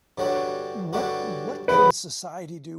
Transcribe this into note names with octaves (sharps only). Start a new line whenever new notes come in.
G2 D3 G3 D4 F#4 C#5
G2 D3 G3 D4 F#4
C#3 E3 B3 B4